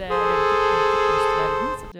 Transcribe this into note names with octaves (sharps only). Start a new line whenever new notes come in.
G#4 A4 C5